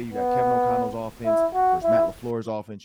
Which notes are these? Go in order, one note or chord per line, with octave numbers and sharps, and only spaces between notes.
B3
E4
F#4
E4